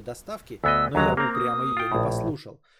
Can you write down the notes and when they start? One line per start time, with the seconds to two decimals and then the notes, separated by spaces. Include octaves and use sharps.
0.64 D2 B3 D#5 E6
0.95 D#2 F#3 G#3 A#5
1.17 A#3 C4 A#5
1.33 D#6
1.77 F4 G5
1.92 A#1 A2